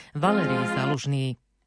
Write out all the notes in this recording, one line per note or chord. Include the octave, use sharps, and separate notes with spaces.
F3 G#3 C4 F4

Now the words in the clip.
Valerij Zalužný.